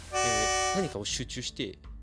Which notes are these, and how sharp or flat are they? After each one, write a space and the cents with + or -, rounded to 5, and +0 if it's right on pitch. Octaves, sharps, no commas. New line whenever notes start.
F#4 +20 D5 +0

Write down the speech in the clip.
えー、何かを集中して、